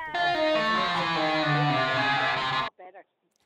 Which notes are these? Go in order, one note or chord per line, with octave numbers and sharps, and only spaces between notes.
F4
D#4
A3
F3
E3
D#3
D3
C3
C#3
C3
C3
C3